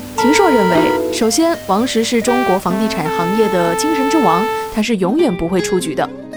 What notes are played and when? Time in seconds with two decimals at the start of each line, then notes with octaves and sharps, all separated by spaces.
0.18 A4 A#4 A5 B5
0.75 D#4 E4 F#4 A4 B4
2.28 G4
2.69 A3
3.06 A4